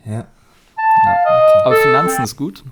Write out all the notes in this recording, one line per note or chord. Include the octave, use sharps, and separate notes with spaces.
A5
F5
D#5
A4
C4